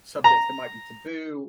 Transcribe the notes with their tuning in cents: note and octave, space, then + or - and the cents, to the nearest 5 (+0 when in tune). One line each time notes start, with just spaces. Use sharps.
A#5 -5